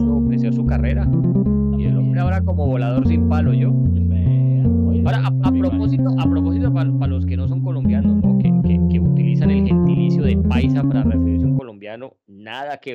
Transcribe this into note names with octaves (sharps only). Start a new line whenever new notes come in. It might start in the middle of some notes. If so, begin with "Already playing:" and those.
Already playing: C#2 A#3
C3
C#2
C3
E3
F3
G3
C#2 G#3
C3
F2
C3
C4
F2 A#3
C3
F2
C3
F2 A#3
C3
F2 C4
C#4
C3
C4
F2 C#4
C3
F2
C3
F2 G#3
G#3
C3 G3
F3
E2 F3
C#3
E2 G3
F3
C#3
F3
E2 G3
G#3
A#3
C#3 C4
C#4
C4
E2 A#3
C4
C#3